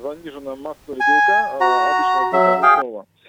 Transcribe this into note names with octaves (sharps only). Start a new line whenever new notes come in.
G#5
F#4 A#5
F#3 E5
G#4 F5 G5